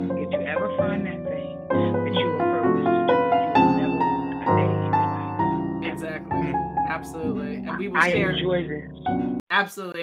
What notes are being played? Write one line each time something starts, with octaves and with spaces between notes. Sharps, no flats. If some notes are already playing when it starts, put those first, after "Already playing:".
Already playing: F#2 C#3 F3 A#3
C5
D5
C5
E2 C#3 F#3 D5
C#5
G#2 F3 G#3 B3 C5
B4
B4
F4
C3 F3 A3 D4 F#4
F4
B4
F5
C#2 C3 F3 G#3 C4 A5
A#5
G#2 D#3 F#3 A#5
A5
C#2 C#3 E3 G3 A#5
D2 C#3 F3 A5
G#5
G#5
C2 B2 G3
D2 C3 D#3 F#3
C#2 B2 F#3 B3 D4 F#5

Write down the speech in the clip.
if you ever find that thing that mm-hmm. you were purposed to do, you will never work a day in your life. Exactly. Mm. Absolutely. And we will I share. enjoy this. Absolutely.